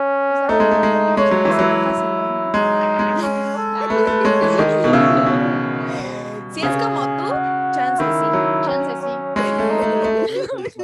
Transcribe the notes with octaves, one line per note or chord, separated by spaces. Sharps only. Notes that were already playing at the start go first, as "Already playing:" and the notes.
Already playing: C#4
A3 D#4
G#3
A3
G#3
G#3 C#5
F#3
E3
E4
F#3
G#3 D#4
G#3
C#4
A4
A3 B4
A3
G#3 C#5
E3
D#3 D#5
B2
C#3 E5
B2
C#3 G#4
F#4
D#3 E4
F#3
C#4
C#4
G#3 C#4
A3
D#4
A3
A3